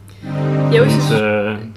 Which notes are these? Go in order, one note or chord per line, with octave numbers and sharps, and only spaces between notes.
D3 G3 C4 D#4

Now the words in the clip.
ja, ist, äh,